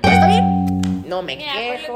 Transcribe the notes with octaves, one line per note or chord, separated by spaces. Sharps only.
F#2 F#5 G5